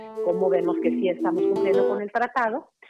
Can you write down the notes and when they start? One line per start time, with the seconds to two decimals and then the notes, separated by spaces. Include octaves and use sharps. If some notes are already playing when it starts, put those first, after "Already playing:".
Already playing: A3
0.16 A4
0.32 A4
0.41 G4
0.60 G4
0.65 E4
0.83 B3
1.20 E4
1.37 G3 G4
1.56 A3 G4
1.74 B3 B4